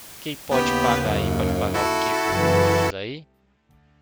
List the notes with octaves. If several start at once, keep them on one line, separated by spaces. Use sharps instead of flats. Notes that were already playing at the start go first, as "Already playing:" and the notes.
D#2 C#3 B3 G4 B4
F#2
E4 F#4 A4
F#1 E3